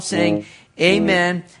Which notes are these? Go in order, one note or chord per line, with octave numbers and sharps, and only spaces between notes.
G#2
E2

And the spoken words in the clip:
saying, Amen.